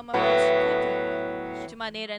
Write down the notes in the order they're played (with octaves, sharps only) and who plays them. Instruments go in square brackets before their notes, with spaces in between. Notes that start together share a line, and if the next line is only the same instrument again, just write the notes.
[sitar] A2 F#3 B3